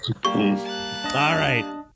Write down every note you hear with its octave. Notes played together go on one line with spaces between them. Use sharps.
G3 A#3 G4 C#6
A5 F#6
D4 D#5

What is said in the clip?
All right,